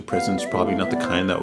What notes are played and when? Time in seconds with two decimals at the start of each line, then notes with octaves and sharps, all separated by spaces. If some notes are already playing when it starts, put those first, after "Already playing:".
0.09 A2 G3 B3 F5
0.38 D5
0.46 C2 C3 F3 A3 E4 E5
0.64 F5
0.81 A2 E3 B3 E5
0.94 D5
1.06 C5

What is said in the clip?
prison is probably not the kind that